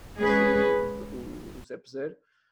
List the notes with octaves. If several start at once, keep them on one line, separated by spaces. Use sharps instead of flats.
G#3 C#4 G#4 B4